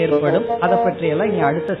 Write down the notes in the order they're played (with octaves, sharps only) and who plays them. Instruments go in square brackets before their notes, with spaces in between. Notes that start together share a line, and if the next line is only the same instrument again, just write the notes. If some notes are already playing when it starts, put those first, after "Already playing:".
Already playing: [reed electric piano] A4
[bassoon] D3
F3
[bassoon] E3 [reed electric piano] A#4
[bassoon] A#3
A#3
[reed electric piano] A4
G#4
[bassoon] A#3 [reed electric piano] A#4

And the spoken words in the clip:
ஏற்படும். அதை பற்றியெல்லாம் இனி அடுத்த